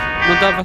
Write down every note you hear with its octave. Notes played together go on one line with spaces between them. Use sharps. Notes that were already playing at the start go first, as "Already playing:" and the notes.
Already playing: B3 D#4 F#4
G4